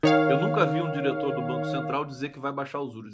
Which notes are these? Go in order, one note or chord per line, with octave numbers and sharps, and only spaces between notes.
D#3 C#5 F5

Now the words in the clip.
Eu nunca vi um diretor do Banco Central dizer que vai baixar os juros.